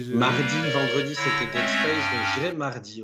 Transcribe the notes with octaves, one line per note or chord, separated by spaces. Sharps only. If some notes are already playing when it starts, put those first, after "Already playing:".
G3 A#3 B4
A#4 C#5 D5
D3 E4 C#5 E6 A#6
G#3 A3 C4 C#4 C#5 E5
G2 C#4 G5 F6